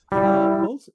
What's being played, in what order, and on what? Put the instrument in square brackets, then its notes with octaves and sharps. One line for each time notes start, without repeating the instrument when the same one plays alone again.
[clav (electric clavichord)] G3 [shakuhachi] E4